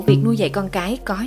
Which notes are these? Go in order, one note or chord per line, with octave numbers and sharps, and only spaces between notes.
C#3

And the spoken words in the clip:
việc nuôi dạy con cái có